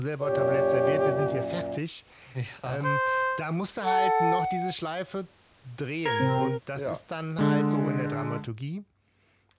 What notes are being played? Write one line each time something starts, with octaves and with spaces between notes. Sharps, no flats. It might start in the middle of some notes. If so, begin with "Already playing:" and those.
F#2 A#2 G4 C#5
C5
A4 F#5
A#4 G#6
C3 C4
D3 G#3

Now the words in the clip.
Silbertablett serviert, wir sind hier fertig. Ähm, da musste halt noch diese Schleife drehen. Und das Ja. ist dann halt so in der Dramaturgie.